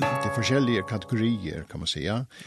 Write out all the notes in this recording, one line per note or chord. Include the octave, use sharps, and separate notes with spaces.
G2 C#3 C#5 A5